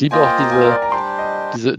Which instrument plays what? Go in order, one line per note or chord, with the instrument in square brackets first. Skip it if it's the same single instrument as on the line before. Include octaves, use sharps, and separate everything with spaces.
[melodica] A#3 F4 C5 D#5 [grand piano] G#5
[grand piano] G5
A#5
G#5
A#4
D5
A#5
[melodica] G3 D4 G4 C5 [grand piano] C6
[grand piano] D#5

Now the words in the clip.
liebe auch diese, diese,